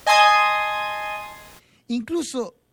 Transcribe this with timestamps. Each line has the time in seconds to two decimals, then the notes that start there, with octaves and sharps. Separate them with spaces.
0.06 D#5 G#5 A5 C6 D#6 G#6